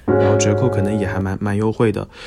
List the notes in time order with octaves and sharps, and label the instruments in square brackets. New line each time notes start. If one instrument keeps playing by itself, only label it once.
[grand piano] G#2 G#3 C#4 F#4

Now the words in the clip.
然后折扣可能也还蛮蛮优惠的，